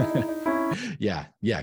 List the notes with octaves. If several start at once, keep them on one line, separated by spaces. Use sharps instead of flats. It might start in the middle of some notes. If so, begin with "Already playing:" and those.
Already playing: D#4 E4 G#4
D#4
D#4
C#4 E4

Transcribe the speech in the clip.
yeah, yeah.